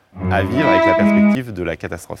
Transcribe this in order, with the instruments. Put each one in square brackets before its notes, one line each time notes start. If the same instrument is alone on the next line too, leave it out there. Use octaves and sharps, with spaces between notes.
[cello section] F#2
E4
G#3